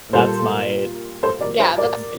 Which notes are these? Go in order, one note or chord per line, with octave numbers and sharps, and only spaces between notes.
A#2 G3 A#3 A4 C5
A4 C5
A#4 D5
C5 E5
A#4 D5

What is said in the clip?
That's my opinion. Yeah, that's- that